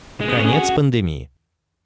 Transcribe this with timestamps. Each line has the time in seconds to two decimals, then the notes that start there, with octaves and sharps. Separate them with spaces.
0.21 G#3
0.28 B3
0.37 C#4
0.44 G#4
0.52 F#4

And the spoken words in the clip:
Конец пандемии.